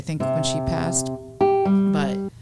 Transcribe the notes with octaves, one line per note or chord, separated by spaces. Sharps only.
C3
G4
G3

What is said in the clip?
think when she passed, but